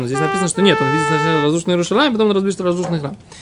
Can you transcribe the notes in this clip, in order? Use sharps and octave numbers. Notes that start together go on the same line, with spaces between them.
G4
A4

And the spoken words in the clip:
Но здесь написано, что нет. Он видит сначала разрушенный Иерусалим, потом он разбит разрушенный храм.